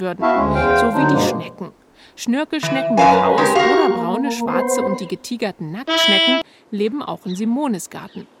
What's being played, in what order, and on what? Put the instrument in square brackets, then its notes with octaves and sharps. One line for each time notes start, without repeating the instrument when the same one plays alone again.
[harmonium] B3 E4 F#4 E5 F5 A5
D2 G#3 C#4
E2 C5 F5 G5
D3 F#3 D4 D#4 C5
G2 B2 F3 G#3 A#3
[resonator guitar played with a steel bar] E3
[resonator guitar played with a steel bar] F#2 F5 G#5 [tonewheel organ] C#4 A#4 B4
[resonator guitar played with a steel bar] G#3 G4
[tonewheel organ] F#4 G4 C#6 [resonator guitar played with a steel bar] A#4 F5
[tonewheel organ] A#3
B3 C5
[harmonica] E4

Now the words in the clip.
würden. So wie die Schnecken. Schnörkelschnecken mit Haus oder braune, schwarze und die getigerten Nacktschnecken leben auch in Simones Garten.